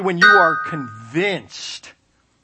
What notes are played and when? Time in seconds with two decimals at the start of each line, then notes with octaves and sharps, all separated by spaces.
0.22 D#6 F#6 G6 A#6